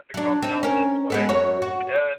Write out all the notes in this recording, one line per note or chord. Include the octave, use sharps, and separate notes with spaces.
F#3 D4
C4 D#4
C#4 A#4
G#3 B3 A4
F#2 F#4 C#5
F#4